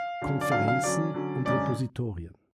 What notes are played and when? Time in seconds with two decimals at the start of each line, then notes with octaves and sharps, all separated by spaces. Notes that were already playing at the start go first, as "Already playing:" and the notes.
Already playing: F5
0.21 D3 F#3 C#4
0.41 D5
0.52 D3 F#3 C#4 F5
0.68 F5
0.83 D3 F#3 C#4 D5
1.14 D3 F#3 C#4
1.45 F#2 D3 G#3 C#4 D5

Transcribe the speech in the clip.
Konferenzen und Repositorien.